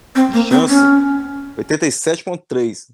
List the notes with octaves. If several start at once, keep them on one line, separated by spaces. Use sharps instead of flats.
C4
A#3
C4
C#4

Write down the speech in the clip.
de chance, 87,3%.